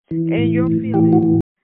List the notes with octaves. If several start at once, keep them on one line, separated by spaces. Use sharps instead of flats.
E3
A2
A2
E3 G4
F#4
E3